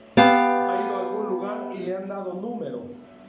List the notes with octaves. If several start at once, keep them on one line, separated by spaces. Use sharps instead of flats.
B3 G4 F5 A5